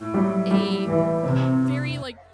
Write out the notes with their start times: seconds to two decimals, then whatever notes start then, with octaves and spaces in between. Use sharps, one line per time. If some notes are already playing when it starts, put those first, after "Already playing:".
Already playing: A2
0.14 F#3 G3
0.51 F#3 G3
0.87 A2 E3
1.23 C3 C4